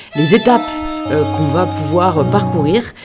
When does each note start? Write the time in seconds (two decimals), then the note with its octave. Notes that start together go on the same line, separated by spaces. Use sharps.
0.11 E5 A5
0.46 D#4 F5 A#5 E6
1.05 G2 C#4
2.17 B2 F#3 C#4